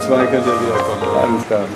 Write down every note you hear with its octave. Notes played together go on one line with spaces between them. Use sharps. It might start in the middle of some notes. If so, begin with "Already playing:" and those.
Already playing: A#2 G#3 D#5 F5 D#6
D6
D#5 D#6
D5 D6
C5 C6
A#4 A#5
A#2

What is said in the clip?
Zwei könnt ihr wiederkommen. Ne? Alles klar.